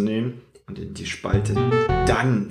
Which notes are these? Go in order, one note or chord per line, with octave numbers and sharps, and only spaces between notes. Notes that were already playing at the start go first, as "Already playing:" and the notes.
G#2
G#2 B2 A#3 G4
A4
F1 E2 F#4